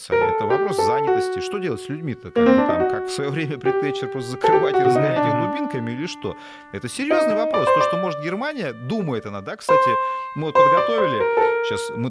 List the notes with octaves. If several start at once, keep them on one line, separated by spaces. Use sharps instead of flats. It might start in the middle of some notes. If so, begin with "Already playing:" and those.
A#4
A4
G4
A4
F#4
A#3
C4
D4
D#4
F#4
G4
A4
G4
F#4
F#4
D#4
D4
D#4
D5
C5
D5
C5
C5
D5
C5
A#4
A4
A#4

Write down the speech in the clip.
сами. Это вопрос занятости. Что делать с людьми-то, как бы там, как в свое время при Тэтчер просто закрывать и разгонять их дубинками или что? Это серьезный вопрос. То, что может Германия, думает она, да, кстати, мы вот подготовили, сейчас мы